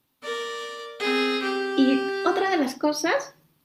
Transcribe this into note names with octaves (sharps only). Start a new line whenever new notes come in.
A#4 D5
C4 G#4
G4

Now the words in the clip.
Y otra de las cosas,